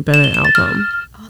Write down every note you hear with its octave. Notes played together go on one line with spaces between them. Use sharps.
E7
G7
E7
A6
F6